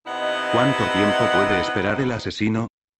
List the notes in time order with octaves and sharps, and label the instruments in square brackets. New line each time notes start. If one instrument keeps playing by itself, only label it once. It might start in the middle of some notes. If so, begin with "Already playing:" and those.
[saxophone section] C3 B3 D#4 E4 D#5 F#5